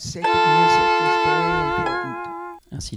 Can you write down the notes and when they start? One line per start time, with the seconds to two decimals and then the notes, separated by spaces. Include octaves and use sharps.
0.24 F4 A4 A5
1.86 G#5